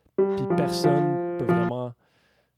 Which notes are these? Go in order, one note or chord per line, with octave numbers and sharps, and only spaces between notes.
G3
F3
F3
F3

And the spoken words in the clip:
puis personne peut vraiment